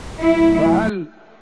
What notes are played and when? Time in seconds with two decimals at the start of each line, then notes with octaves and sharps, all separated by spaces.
0.22 B2 F#3 A3 E4